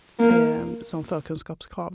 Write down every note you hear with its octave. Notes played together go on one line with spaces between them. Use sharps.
A#3